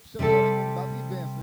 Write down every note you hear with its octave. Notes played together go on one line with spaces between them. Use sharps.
C3 G3 C4 A4